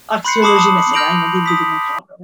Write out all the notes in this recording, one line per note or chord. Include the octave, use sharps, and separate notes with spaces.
B5 C6 F#6 G6 C7 C#7
A5 B5 D6 D#6 C7 F#7
A5 D#6
F6 G6 A#6 D7 F7 F#7
D#6 B6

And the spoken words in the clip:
Aksiyoloji mesela yine dil bilimin kavramı.